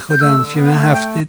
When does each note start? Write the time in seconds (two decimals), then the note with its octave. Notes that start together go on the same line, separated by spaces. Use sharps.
0.10 G6
0.20 A3 E6
0.38 D3
0.56 B3
0.75 A3
0.93 G5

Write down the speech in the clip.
خودم که من هفته